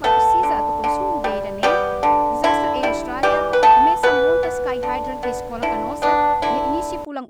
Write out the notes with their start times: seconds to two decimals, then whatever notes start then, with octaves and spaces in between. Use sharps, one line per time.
0.04 A3 B3 A4
0.43 D3
0.84 D3
1.24 G3
1.63 G3 B3 G4
2.03 D3
2.44 D3 E4
2.83 G3 E4
3.23 E3 G3 G4
3.53 B4
3.63 A3 B3 A4
4.03 E3 B3 B4
4.43 B3
4.83 D3
5.23 B3
5.62 D3 E4
6.02 B3 D4
6.42 D3 E4